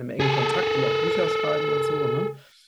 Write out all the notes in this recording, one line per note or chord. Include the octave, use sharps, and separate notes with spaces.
G#4 A4